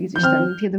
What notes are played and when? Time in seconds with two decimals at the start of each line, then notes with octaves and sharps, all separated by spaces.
0.16 G6
0.23 C4 F6